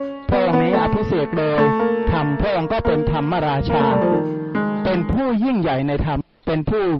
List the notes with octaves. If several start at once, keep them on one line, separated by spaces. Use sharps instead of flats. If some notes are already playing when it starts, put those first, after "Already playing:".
Already playing: C#4
B3
B3
A3
A3
A#3
A#3
A#3
A3
G3
F3
D#3
G#3